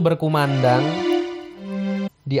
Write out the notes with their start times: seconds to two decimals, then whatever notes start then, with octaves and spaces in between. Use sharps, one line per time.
0.23 D#4 F4 D5 F5 F#5 B5
1.50 G3 C5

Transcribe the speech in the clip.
berkumandang di